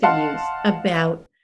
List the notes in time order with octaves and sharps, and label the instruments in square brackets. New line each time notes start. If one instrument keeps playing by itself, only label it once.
[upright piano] D#5 F5 F#5 A5 C6